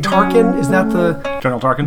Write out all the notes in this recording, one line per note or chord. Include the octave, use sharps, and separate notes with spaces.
G3
F#3 C#4
A3
C#4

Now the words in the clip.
Tarkin is that the General Tarkin.